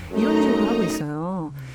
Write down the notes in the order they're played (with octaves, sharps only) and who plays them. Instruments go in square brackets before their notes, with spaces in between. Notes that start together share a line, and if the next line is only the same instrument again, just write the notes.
[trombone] F#2 [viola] A3 [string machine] D#4 D#5 A#5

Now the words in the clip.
이런 식으로 하고 있어요.